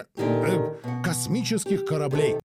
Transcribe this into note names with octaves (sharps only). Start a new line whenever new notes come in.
A#2 D3 D#3 E4 G4
B2 F#5
G4
C3 D#3 A4